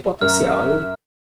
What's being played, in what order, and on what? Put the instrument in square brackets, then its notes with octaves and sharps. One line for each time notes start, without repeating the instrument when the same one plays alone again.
[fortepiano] F#2 [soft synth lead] A#4 [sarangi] E5 [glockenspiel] F6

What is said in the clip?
potencial. Eu,